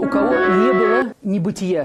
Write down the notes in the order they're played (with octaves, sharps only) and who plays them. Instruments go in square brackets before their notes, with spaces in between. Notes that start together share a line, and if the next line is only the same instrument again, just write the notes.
[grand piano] C#4
D4
E4
[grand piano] F#4 [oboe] C#5
[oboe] E5
E5
E5
C#5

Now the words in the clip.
у кого не было небытия.